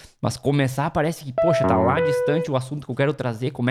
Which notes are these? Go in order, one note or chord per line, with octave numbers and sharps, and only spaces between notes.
E5
F#2
B4